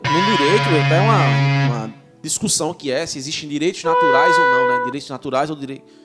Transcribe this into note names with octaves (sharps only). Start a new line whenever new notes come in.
C#3 B5
B4